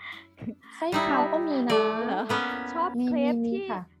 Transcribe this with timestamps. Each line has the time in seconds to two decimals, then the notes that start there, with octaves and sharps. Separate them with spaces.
0.92 G3 D#4 E4
1.69 A3 D5
2.29 A#3 B3 C#4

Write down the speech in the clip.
ไส้ขาวก็มีนะเหรอชอบมีเครปมีที่ค่ะ